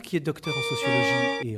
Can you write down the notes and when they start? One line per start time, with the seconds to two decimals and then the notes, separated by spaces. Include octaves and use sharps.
0.45 A#4 D6
0.83 C#4